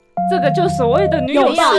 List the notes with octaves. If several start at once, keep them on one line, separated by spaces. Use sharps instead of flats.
F#3 F5
D#3
F2
F2 D#5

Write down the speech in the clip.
这个就所谓的女友视